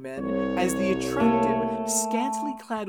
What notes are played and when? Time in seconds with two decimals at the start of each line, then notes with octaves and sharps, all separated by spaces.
0.17 C2 C#5
1.20 A3 A#3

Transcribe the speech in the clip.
men as the attractive, scantily clad